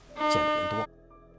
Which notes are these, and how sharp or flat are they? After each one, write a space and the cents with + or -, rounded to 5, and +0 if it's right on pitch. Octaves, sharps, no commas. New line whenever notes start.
D#4 -45